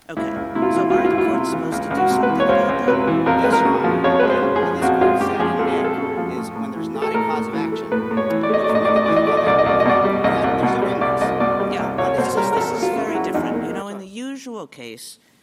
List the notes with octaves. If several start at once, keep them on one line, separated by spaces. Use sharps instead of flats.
C#2 E4
C#2
C3 E4
F4
E4
E3 F4
E4
F4
C#2 E4
F4
C#2 E4
F4
E4
C3
E3
C#2
C#2
F#4
C3
B4
E3
C#5
C#2 C5
C#2
C3 B4
E3
F2 A#4
G#3 B4
A#4
C#3
F3
F2 C#5
G#3 B4
C5
C#3
G#4
F3
F2 F#4
G#3 F4
C#3 G4
F3 G#4
F2 A4
G#4
G#3
A4
C#3
F3
A2
A2
E3
A3
A4
A2 A#4
A2
E3
A3
A2 B4
A2
C#5
E3
D5
A3 D#5
D5
A2
D#5
A2 D5
D#5
E3 D5
D#5
A3 D5
D#5
C2 D5
D#5
C2 D5
D#5
B2 D5
G3
C2 D#5
C2
B2
G3
C2 D5
C2 D#5
B2 D5
G3
C2
C2 C#5
B2 C5
G3 A#4
A#4
E2 A4
A#3
F4
C#3
E4
F#3
E2 D#4
A#3